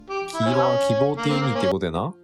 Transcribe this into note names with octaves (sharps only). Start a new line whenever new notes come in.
G4
E4
C#4
A#3
C4
A#3
C#4